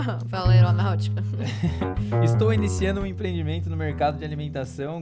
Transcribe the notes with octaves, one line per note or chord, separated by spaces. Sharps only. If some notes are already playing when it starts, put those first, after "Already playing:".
Already playing: A#2
G#2
A#2
G#2
E2
F#2
G#2
A#2
G#2
F#2
E2
F#2
E2